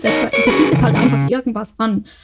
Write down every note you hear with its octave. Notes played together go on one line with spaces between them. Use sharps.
D#4 A#4 C#5 D#5
A#4 C#5
C#4 F#4 G#4 A#4 B4
C#3 E3
E3 G#3 C#4
C#3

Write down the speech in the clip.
Der, der bietet halt einfach irgendwas an.